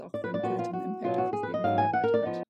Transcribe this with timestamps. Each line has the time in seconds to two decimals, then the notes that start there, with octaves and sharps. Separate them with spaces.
0.14 D5
0.24 B4
0.34 D5
0.43 A#2 F3 B3 F#4
0.59 F4
0.73 F#4
1.04 B2 F#3 B3 F4
1.18 F#4
1.33 G#4
1.43 B4
1.54 D#5
1.64 G#2 F#3 B3 D#4 F5
1.78 G#5
1.93 F#5
2.04 A#4
2.14 D5
2.23 F3 B3 D#4